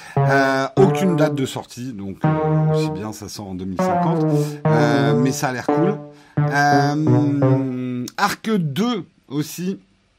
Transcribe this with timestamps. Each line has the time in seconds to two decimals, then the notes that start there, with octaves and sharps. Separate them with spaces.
0.16 C#3
0.77 C#3
0.85 D3
2.24 D#3
3.79 F#3
3.91 F3
4.05 E3
4.18 D#3
4.31 D3
4.65 D#3
4.79 D3
4.92 C#3
5.06 D3
5.69 D3
6.37 D3
6.72 C#3
7.07 B2
7.42 C3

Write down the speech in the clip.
Euh, aucune date de sortie, donc euh, aussi bien ça sort en 2050. Euh, mais ça a l'air cool. Arc 2 aussi.